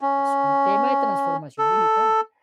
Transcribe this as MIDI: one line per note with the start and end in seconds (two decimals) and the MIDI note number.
0.01 1.37 61
1.58 2.21 69